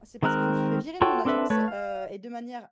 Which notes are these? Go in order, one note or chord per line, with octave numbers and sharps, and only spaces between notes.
D#3 G#3 C4 A#4 F#6
F4 F#4 A4 C#5 G5
C4 D4 A4 B4 E5
A3 B4 C#5
F5